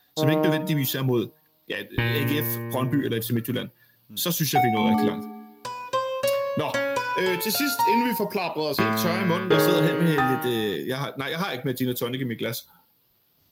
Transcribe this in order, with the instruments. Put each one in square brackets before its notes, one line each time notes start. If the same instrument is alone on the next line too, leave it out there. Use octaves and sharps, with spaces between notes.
[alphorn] D#3
[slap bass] A#2
[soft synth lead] F#5
[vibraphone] A3
D4 G#4
[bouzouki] B4
C5
C#5
C#4
B4
A4
F5
A#5
[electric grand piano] A2
[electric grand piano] D#3 [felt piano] G#4 C#5
[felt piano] G5 D#6 A6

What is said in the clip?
som ikke nødvendigvis er mod ja, AGF, Brøndby eller FC Midtjylland, mm. så synes jeg, vi er nået rigtig langt. Nå, øh, til sidst, inden vi får plapret os helt tørre i munden, jeg sidder her med lidt... Øh, jeg har, nej, jeg har ikke med Gina Tonic i mit glas.